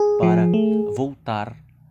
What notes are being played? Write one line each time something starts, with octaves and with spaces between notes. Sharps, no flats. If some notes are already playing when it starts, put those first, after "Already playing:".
Already playing: G#4
F3
A3